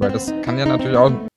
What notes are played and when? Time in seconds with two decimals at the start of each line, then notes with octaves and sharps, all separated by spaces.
0.02 B3
0.09 C4
0.28 D#4
0.47 E4
0.66 D#4
0.79 C4
0.94 B3
1.08 A3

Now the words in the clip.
Weil das kann ja natürlich auch